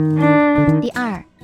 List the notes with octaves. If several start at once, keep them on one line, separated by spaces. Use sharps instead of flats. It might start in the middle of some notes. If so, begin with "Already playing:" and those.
Already playing: D#3
D4
D3
D#3